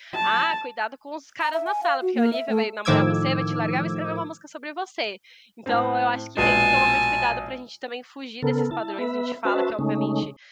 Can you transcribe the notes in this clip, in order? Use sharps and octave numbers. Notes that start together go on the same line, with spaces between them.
A5
A#5
E5
G#5
F5
F#4
A#3
E5
A3
A2 D#3 F3 D6 E6 G#6
A2 C4
A#1 B2 G#3 G#5 A5
C#3 B3 A4 A#4
E4 A5
B3 B4 E5 B5
C#4 F#4 B4 C5 E5 A5
C#3 G#3 A3 C#4 D#4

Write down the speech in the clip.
ah, cuidado com os caras na sala, porque a Olivia vai namorar você, vai te largar, vai escrever uma música sobre você. Então, eu acho que tem que tomar muito cuidado pra gente também fugir desses padrões. A gente fala que, obviamente,